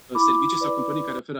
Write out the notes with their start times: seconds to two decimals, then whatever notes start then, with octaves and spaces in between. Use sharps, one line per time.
0.15 E4 B5 D6
0.61 B4 D5